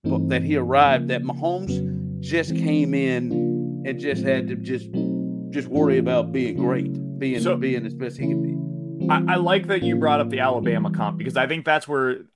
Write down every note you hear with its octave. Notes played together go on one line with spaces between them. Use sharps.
G2 E3 A3 C4 D#4
C#3 F3 A#3
F2 C#3 F#3 B3
E3 G#3 C4
C#3 F3 A#3 D4 F4
A2 F3 G#3 C4
B2 F#3 A3 C4 D#4
G#2 E3 A3 C#4 F4
C#3 F#3 A3 C#4 E4
C#3 F3 A#3
C#3 E3 A3 C#4 E4
E3 G3 C4 F4
A2 F3 A#3 C#4 F4
E3 G3 B3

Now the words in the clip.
that he arrived that Mahomes just came in and just had to just just worry about being great, being so, being as best he could be. I, I like that you brought up the Alabama comp because I think that's where